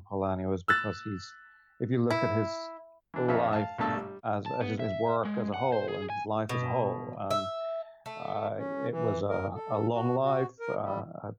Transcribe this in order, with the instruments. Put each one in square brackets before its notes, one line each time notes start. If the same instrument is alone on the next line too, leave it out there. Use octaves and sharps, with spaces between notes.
[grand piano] E6 F#6 A6
[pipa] E4
[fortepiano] E3 D4
F2 C#3 F3 D#5 E5
F5 A5
A#1 G2 B2 A3 A5 E6
G3
[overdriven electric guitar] A5
B3
E5
G#3
F#5
C5
G#4
G#5
[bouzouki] B2
E5
A3
[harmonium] C#4
E3
A#4
A4
F#4
F#4
A#4
G3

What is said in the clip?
Polanyi was because he's, if you look at his life as, as his, work as a whole and his life as a whole, um, uh, it was a, a long life, uh, a,